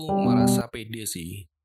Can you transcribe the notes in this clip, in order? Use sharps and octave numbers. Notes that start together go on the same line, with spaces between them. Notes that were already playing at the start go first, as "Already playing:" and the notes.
G3
B2
G3